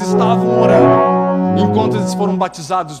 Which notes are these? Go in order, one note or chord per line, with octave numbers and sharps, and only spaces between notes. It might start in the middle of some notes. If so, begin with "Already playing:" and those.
Already playing: F#3
B2 G#4
F#4
B2
F#4
F#3
E4
F#3 C#4
F#3
F#3
G#2
B2
F#3
F#3